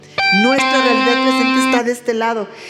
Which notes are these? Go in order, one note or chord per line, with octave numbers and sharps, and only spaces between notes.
G5
C4